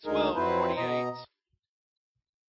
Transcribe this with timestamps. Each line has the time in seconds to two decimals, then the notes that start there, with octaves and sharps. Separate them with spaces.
0.06 D2 D3 G#3 D#4 G#4 A#4
0.35 F2 F#3 C4 E4 B4 C5
0.77 B2 D#5 A#5